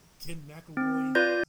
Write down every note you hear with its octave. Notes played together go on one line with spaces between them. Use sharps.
C4
F4 B4 D5 G6 A#6